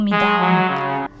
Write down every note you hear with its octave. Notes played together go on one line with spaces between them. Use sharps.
G#3
F#3
C#3